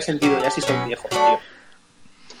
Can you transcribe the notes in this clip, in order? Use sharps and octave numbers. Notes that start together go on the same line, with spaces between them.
B2 F#3 C#4 G4
A4
G4
C#5
B2 F#3 C#4 B4
F#3 A3 D4 F#4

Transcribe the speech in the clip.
sentido ya si son viejos, tío.